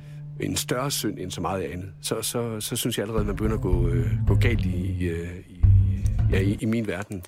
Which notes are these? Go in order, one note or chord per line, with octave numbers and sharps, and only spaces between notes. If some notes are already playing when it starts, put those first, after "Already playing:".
Already playing: D3
C#3
C3
B2
A2
G#2
G2
F#2
G2
G#2
A2
G#2